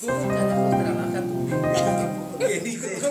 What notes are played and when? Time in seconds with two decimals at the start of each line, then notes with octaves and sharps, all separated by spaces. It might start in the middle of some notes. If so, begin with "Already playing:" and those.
0.08 C3 C5
0.24 G3
0.30 D#5
0.40 G3
0.51 F5
0.57 C3
0.72 A#2 G5
0.87 F3
1.03 F3
1.19 A#2
1.35 C3
1.51 D#3 C5
1.64 C3 D#5
1.75 F5
1.83 G3 G5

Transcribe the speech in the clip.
¿Cómo carajos trabaja tu mente? Yo tampoco lo ¿Qué sé. dices?